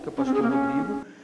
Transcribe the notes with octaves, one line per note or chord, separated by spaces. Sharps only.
C#4
C4
G#4
A#3
C#4